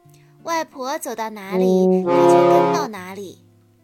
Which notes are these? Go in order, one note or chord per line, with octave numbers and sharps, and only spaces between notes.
F#3
C#3 F3 F4